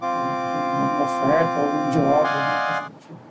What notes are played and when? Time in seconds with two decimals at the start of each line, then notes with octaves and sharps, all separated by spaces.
0.02 C4 F4 D6
2.24 D5 D#5 F5 F#5 G#5 C6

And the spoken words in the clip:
com uma oferta, algum job, alguma coisa do tipo.